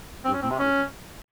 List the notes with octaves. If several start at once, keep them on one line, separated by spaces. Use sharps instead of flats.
C4
C#4
C4
C3
C#4